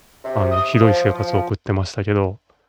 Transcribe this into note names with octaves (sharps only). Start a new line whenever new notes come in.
C3
D#6
F3
F3